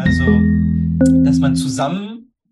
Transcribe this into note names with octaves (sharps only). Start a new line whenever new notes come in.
A1 E2 A#6
G#3
C4